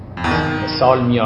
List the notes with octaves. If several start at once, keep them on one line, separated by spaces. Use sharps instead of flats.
F2
E2
D#3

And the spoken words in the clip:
مثلا مثال